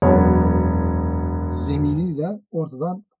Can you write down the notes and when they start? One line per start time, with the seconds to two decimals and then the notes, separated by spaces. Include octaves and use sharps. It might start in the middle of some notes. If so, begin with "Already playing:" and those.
0.02 E1 F#2 B3 C#5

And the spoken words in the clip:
e, zeminini de ortadan